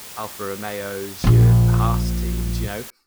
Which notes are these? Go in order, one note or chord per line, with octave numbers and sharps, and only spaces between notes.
A#1 A#2